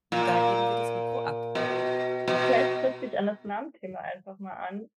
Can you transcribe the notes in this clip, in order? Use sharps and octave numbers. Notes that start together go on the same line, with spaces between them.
A#2
B2
B2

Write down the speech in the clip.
da geben wir das Mikro ab. Vielleicht knüpfe ich an das Namenthema einfach mal an.